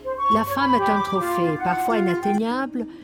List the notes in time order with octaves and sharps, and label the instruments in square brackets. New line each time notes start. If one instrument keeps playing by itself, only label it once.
[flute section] C5
C#6
C#5
B5
G4
D6
F4
F#5
F4
G5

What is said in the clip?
la femme est un trophée, parfois inatteignable,